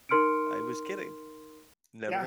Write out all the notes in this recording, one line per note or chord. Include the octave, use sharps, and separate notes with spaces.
D#4 A#4 C6 F6 C#7 D7